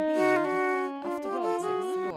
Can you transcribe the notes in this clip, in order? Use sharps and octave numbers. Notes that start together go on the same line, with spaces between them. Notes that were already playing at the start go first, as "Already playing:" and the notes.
Already playing: D#4
F#4
F4
D4 F#4
C#4
D4 F4
G4
F4
A4
F#4 G#4
F#4